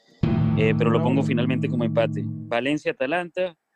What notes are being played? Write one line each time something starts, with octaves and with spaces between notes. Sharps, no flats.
A2 D#3 E3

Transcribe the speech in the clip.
Eh, pero lo pongo finalmente como empate. Valencia-Atalanta,